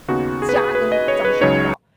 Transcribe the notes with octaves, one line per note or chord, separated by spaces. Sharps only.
D#2 C#3 B3 D#4 F#4
G#4
B4
G#4
B4
D#5
C#5
B4
C#2 C#3 F#3 D#4 C#5